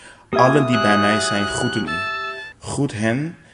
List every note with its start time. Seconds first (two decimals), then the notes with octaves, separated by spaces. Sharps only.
0.33 A#3 F4 G4 E5 G#5 D#6
0.73 F#3 E4 G#4 F#6
1.88 A5 E6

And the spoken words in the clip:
Allen die bij mij zijn, groeten u. Groet hen